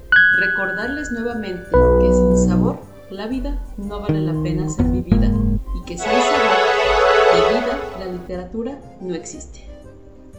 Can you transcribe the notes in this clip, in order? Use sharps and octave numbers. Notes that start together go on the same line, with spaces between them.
F#6 G#6
B1 B4
D#3
G1 E2 B3
F#1 G#2 G#3 A#3
G#4 A4 B4 C#5 E5 F#5